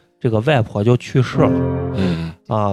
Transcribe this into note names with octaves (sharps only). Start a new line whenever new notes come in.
F2 C3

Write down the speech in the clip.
这个外婆就去世了嗯啊。